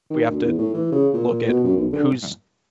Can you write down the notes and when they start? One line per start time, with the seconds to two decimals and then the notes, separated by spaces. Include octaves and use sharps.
0.10 D#3
0.30 D2
0.44 E2
0.58 A2
0.74 E3
0.92 C#3
1.14 A#2
1.48 B2
1.64 F#2
1.77 B1
1.92 D3